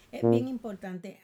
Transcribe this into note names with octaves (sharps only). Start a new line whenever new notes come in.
A#2